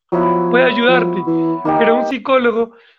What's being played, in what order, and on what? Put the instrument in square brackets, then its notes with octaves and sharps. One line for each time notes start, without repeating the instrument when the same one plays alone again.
[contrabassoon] F3 [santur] F#3 B3 E4
[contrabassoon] F3
E3
[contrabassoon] D#3 [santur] A#3 D#4 G4